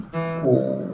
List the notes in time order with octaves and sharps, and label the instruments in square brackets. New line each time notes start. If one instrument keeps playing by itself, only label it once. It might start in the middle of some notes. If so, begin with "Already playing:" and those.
[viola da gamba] E3